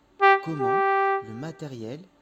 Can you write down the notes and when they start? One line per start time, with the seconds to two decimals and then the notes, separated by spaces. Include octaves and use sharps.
0.22 G4
0.60 G4